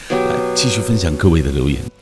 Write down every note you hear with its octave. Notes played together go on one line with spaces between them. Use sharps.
B2 F#3 G4